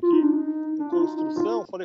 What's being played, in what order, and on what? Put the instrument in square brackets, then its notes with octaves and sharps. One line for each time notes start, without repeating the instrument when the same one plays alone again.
[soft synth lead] F4
D#4
D4
D#4
D4
F4
D#4
D#4
F4